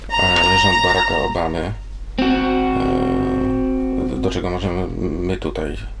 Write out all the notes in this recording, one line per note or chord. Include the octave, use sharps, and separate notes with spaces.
A#5
C4 F#4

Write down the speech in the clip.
rząd Baracka Obamy, e, do czego możemy my tutaj